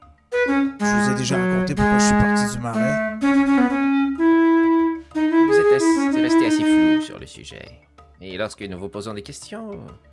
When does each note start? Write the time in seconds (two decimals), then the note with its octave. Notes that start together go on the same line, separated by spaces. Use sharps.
0.32 B4
0.47 C#4
0.80 G#3
1.28 F#3
1.77 G#3
2.73 A3
3.22 C#4
3.34 C#4
3.46 C#4
3.58 B3
3.70 C#4
4.18 E4
5.15 D#4
5.30 E4
5.48 G#4
5.63 G#4
5.79 E4
5.96 C#4
6.12 D#4
6.27 E4
6.44 D#4
6.60 D#4